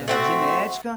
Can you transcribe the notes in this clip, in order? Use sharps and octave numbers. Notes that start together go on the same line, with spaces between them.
A3 C4 F#4